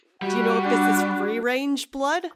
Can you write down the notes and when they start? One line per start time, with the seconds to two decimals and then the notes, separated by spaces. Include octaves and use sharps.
0.22 G3 F#4 F#5
0.62 D4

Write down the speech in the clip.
do you know if this is free range blood?